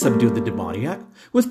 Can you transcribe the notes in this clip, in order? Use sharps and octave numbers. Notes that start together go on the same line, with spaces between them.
G3 A3 A#3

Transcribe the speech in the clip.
subdued the demoniac with